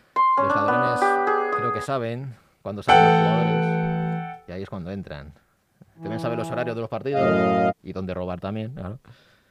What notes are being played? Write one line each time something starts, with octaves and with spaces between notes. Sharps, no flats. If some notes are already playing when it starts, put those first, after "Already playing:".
C6
C#4
D4
B3
G4
G#4
D#6
A1 G2 A4 F#5 G5
E3
F#2 A2 D#5 F5